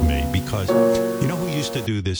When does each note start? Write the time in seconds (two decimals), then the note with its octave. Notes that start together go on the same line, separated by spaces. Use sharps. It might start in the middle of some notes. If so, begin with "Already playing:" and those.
Already playing: C#3 F#3 B3
0.68 A#2 F#3 A#3 C#5